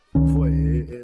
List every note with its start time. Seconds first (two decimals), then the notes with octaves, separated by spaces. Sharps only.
0.15 C#2 D#3 C#4